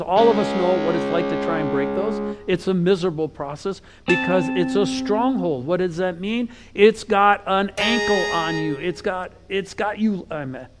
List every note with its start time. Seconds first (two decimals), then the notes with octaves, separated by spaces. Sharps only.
0.17 G#3 C#4
4.08 C4 A5
7.77 G#3 G#4 A#5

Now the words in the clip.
All of us know what it's like to try and break those. It's a miserable process because it's a stronghold. What does that mean? It's got an ankle on you. It's got it's got you um,